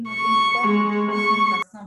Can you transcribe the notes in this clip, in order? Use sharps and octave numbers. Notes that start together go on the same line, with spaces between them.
C#6
G#3
C#6